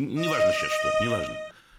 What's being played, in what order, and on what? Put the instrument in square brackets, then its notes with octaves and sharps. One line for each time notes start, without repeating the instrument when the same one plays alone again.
[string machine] D#5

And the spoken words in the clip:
Неважно сейчас что, неважно.